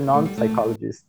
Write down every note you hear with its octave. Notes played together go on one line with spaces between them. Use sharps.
B3
B2 A3
G3
A3
A2 E3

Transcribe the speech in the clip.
non psychologists